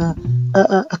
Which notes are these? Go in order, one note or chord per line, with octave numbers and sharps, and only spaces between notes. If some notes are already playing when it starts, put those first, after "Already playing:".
E3
C#4
F4
B2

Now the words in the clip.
a, a, a